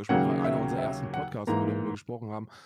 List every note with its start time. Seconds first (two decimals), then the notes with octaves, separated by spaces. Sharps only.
0.09 D#2 C#3 F#3 A#3 C#4 F#5
0.44 E5
0.78 E5
1.13 F#5
1.47 G#2 E3 A#3 A#5